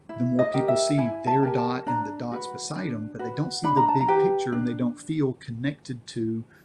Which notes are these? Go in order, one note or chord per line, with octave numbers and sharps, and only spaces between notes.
E4
D#5
G4 A#4
E5
E4 G#5
A5
G4 A#4 G#5
A5
D4 A#5
F#4 B4
D4
F#4 B4
D4 B5
A#5
A5
A#5
G4 B4
D4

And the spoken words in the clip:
the more people see their dot and the dots beside them, but they don't see the big mm. picture and they don't feel connected to